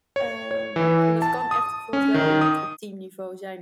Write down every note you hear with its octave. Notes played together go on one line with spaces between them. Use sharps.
C#5
C#5
E3
A5
D#6
C#4
D#3
D#6